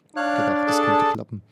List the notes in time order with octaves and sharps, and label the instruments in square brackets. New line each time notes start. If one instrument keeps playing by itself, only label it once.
[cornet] D4 [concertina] C#5 F5 F#6
[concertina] G#4 A4 A5